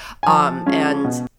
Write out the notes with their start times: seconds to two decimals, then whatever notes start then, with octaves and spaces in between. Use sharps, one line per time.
0.23 G#5
0.27 F3 A5
0.66 G#3 C#4 F4
1.04 B2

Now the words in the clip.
Um, and